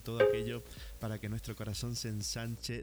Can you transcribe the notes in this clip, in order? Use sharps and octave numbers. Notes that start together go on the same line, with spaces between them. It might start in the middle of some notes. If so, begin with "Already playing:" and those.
G#4 C5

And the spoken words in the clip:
todo aquello para que nuestro corazón se ensanche